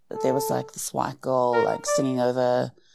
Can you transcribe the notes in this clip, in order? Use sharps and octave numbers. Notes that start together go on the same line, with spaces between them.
A4
A#4
D5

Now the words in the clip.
There was like this white girl like singing over